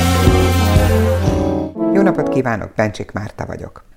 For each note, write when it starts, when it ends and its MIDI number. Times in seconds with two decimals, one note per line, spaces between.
0.21 0.46 52
0.21 0.46 58
0.21 0.46 61
0.21 0.46 66
0.56 0.84 44
0.88 1.08 57
0.88 1.08 72
1.20 1.66 50
1.20 1.66 54
1.20 1.66 55
1.20 1.66 61
1.20 1.66 63
1.76 2.10 51
1.76 2.10 53
1.76 2.10 57
1.76 2.10 64
2.15 2.34 52
2.15 2.34 59
2.15 2.34 61
2.15 2.34 64
2.15 2.34 69
2.15 2.34 73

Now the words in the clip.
Jó napot kívánok, Bencsik Márta vagyok.